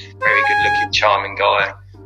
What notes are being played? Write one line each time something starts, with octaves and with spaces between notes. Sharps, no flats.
C5
C#5
G#5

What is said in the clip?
very good-looking, charming guy.